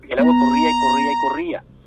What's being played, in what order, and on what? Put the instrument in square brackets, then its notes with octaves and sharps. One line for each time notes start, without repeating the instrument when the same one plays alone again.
[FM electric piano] B3 [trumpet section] A#5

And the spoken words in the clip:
El agua corría y corría y corría.